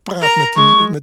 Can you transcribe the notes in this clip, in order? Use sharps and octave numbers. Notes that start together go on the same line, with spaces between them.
A#4 A#5
G#3 C#6